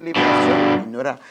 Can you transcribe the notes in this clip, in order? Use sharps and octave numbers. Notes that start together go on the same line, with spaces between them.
G2 B2